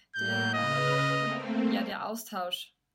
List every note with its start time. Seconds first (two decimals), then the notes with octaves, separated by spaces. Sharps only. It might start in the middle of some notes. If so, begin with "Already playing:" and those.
0.15 A2 A#3 G6
0.54 C#3 B4 D#5 F6
1.17 A3 A#3 C4